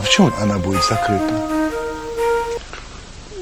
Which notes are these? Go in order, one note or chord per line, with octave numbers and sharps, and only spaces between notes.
C5
D#6
F5
D#4
D#4
A#4
A#4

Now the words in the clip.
почему она будет закрыта?